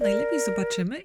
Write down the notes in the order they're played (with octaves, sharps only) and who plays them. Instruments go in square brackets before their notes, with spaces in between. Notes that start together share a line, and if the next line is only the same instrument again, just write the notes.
[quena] A#4 [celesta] D5